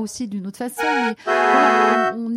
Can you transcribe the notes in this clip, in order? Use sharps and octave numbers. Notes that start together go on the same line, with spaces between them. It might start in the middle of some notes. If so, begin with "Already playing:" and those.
A#4 F#5 G#5
A3 B3 F#4 G#4 E5 G6